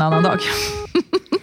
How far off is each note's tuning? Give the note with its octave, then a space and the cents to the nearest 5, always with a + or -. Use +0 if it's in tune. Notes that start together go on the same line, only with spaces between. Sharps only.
G#4 +0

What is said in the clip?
annan dag.